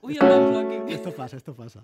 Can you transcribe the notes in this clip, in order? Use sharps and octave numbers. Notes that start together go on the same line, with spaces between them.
A3 C#4 F#4